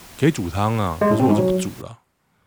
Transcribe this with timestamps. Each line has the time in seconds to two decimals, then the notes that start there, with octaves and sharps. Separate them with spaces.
1.01 G#3
1.11 A2
1.20 C4
1.29 G#2
1.38 F#3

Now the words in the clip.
可以煮汤啊。可是我是不煮了，